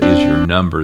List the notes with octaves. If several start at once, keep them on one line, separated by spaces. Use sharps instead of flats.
C4 D4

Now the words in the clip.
is your number